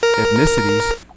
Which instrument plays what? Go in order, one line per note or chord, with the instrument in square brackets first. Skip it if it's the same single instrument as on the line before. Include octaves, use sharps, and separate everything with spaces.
[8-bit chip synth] A#4